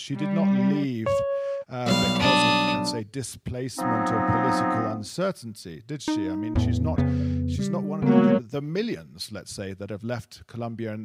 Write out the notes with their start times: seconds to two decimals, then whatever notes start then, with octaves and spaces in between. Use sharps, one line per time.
0.15 G3
1.06 C#5
1.87 B1 G3 F5
2.20 D4 D#6
3.78 F3 F#3 B3 C4 D#4
6.08 D#4
6.55 E2 A2 B3
6.98 F2 C#3 B3
7.59 G3
8.02 D3 F#3 G#3 A#3 B3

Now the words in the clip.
She did not leave uh, because of, let's say, displacement or political uncertainty, did she? I mean, she's not, she's not one of the, the, the millions, let's say, that have left Colombia in